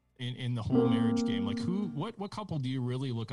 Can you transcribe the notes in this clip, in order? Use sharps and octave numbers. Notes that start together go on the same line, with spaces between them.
A#3 C4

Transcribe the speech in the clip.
in, in the whole marriage game like who what what couple do you really look